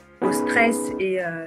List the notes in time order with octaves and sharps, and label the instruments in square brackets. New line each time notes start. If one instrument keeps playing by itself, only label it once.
[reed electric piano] B3 C#4 D#4 G#4 B4 B5